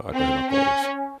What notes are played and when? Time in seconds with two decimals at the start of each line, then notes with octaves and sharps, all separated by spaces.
0.14 C4
0.51 C#4